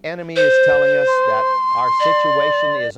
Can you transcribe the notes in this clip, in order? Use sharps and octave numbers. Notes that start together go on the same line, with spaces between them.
C5
C6
D5